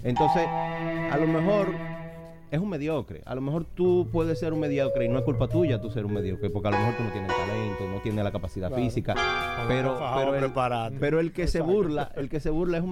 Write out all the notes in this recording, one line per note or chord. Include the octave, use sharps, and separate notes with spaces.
E3 G5 G#5 A#5
A2
B4
B4
C#5
B4
A#2
A2
D#5
D4
G#4
F#4 B4 G#5
F#4 B4 A#5
B2 F#4 G#4 F5 G5 D6